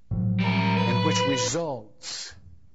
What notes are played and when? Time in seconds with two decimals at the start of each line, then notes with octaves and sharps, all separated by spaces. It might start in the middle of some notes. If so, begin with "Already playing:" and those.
0.11 A2 F3 F#3
0.40 G3 A#4
0.77 B4